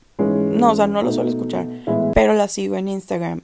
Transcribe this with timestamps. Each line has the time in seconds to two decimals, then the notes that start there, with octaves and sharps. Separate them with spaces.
0.19 G#2 E3 G#3 C#4
1.03 B2 A3 D#4
1.87 A2 E3 G#3 B3 E4